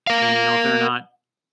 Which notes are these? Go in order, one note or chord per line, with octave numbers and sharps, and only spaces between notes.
A#4 F5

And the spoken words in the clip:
And you know, if they're not